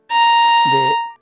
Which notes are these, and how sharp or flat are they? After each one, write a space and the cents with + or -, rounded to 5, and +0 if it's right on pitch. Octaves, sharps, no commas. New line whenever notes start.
A#5 +0